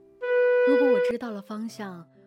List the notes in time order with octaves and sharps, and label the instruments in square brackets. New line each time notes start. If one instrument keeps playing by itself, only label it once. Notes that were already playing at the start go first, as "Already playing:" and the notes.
[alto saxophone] B4